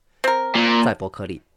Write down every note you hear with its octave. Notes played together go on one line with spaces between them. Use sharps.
C4 A#4
A#2